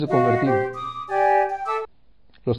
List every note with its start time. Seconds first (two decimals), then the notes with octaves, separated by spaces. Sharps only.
0.09 F#4 D#5 F5
0.46 G4 C5
0.74 D6 D#6
1.09 G4 D5 G#5
1.51 G5
1.66 A4 E5 D6 E6